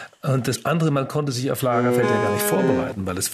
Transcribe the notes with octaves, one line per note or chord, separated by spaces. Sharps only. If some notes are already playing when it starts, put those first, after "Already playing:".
B2
G#3
C3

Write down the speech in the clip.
Und das andere, man konnte sich auf Lagerfeld ja gar nicht vorbereiten vorbereiten, weil es